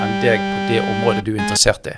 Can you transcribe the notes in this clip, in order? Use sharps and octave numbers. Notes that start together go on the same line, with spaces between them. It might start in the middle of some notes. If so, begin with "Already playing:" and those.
Already playing: G3
G#3